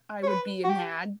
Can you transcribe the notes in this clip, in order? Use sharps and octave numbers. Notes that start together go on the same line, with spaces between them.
C#5
B4
F#4
G4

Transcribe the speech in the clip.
I would be mad.